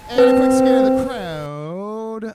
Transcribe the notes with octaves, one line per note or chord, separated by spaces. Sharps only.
C4 B4